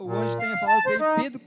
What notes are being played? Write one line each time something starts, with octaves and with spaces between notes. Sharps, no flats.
A#2
F5
A5
C5
D#4